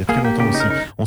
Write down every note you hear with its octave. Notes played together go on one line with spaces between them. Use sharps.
A#3 G#4
A#3 G4
C#3 G4
D#4
A#4
D#4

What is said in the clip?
y a très longtemps aussi. On